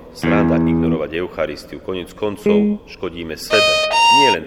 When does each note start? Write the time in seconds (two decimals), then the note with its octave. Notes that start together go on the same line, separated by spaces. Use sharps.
0.23 E2
2.46 G#3
3.51 D#5
3.92 A#5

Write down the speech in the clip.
sranda ignorovať Eucharistiu. Konec koncov škodíme sebe. Nie len